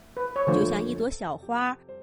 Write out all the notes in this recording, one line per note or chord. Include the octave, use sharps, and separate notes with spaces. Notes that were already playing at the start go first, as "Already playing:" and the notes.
B4
C#5
D3 F3 A3 C5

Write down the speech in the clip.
就像一朵小花